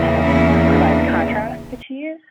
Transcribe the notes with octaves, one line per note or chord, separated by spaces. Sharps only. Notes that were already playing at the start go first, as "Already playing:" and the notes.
Already playing: E2 C#3 E3 A#3
C#4 E4
D4